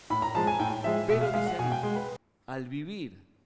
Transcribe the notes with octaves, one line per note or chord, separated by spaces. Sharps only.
A2 B5
A#5
F3 G#3 A5
G#5
A2 G5
F3 G#3 E5
B2 E5
F5
G#3 F5
F#5
B2 G#5
G5
G#3
B4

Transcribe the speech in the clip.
Pero dice ahí, al vivir,